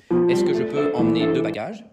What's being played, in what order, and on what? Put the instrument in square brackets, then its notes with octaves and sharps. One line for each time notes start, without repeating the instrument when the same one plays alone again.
[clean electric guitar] B2 [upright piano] F3
[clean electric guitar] G3 C4
A3
D4 A4 C5 E5
[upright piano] E3 [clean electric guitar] A3
[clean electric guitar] D4 A4 C5 E5